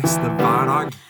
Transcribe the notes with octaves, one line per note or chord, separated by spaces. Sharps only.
D2 E3
D3 G3 B3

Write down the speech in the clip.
restene hver dag.